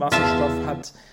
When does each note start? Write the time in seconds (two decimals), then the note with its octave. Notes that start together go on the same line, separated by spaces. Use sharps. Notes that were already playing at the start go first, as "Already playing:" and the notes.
0.12 E2 F4 E5 A5